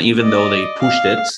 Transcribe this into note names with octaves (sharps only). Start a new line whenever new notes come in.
D5 D#5
F5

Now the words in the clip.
even though they pushed it.